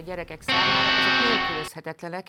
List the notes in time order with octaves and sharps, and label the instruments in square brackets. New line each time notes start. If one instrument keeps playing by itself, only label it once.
[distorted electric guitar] C4 F#4